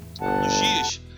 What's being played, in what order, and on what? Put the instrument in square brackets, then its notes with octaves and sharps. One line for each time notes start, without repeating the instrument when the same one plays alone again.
[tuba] G1 [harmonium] F#5 A5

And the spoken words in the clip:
nos dias